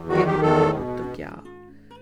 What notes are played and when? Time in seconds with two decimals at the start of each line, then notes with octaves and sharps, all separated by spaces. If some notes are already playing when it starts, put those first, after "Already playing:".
Already playing: E2
0.09 D#3 F#4
0.26 G4
0.41 E2 A4
0.74 B2